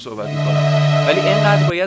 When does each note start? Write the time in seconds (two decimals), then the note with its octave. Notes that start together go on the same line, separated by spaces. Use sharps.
0.16 D3 D#5 E5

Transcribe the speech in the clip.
صحبت می‌کنم. ولی انقدر باید